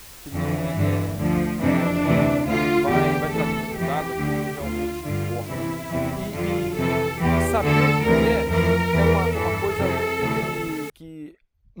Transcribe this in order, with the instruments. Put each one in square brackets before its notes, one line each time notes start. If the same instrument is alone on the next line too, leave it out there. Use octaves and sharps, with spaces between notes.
[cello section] F2 D3 E3
G2 D3
D2 D3 F3
F2 C3 E3 D4
D2 C3 E3
D2 D3 F4
E2 D3 G4
D2 C3 E3 A4
F2 E3 G4
D2 D3
D2 D3 F4
G2 D3 F4
E2 C3 E3 E4
E2 C3 E3
F2 D3 F4
F2 C3 E3 A4
E2 E3 G4
D2 D3 A4
D2 C3 E3 A#4
F2 E3 A#4
E2 E3
G2 E3 A4
F2 C3 E3
D2 C3 E3